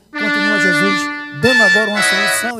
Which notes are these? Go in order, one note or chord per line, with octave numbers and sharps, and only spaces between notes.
D4
A#4 A5
E4 C#5 D#5 E5 F#5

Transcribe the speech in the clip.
continua Jesus dando agora uma solução.